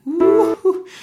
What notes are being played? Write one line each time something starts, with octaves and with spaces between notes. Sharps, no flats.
E4 A4